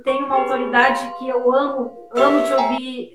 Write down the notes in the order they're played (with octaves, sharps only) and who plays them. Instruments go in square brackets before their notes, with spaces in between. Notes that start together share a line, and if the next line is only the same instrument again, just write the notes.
[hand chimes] C#6
G4 G#4 B4
[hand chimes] F5 [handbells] C6
[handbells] G4 B4 E6 [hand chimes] A#4 [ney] E5
[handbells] G5 G#5 A#5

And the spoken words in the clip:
tem uma autoridade que eu amo, amo te ouvir,